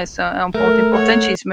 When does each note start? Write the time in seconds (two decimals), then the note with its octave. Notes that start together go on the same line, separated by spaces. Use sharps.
0.55 A3 A#4
0.93 C#5 F#5